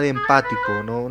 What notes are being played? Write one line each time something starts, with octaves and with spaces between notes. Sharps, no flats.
G#4
A4
B4
B4
C5